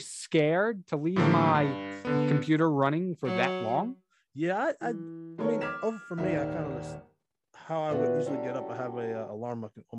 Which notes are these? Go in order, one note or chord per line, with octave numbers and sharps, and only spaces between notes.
A2 D3 F3 G3 A3 A#3
G2
D3 B3
F#3
E3
D#3 G#3 B3 A4 A#4 C#5
D6 F6 G#6 B6 E7
D#1 G#1 D#3 E5
A#2 E3 B3 F#4
F#3 G3 C#4 E4 A4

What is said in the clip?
scared to leave my computer running for that long. yeah. I, I I mean, over for me, I kind of just how I would usually get up. I have a uh, alarm on